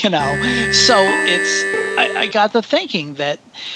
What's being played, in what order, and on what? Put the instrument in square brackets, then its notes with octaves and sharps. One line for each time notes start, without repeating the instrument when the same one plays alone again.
[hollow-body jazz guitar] C#2 [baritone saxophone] G3
[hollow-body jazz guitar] D#4 A5 B5
A4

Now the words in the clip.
you know, so it's I, I got the thinking that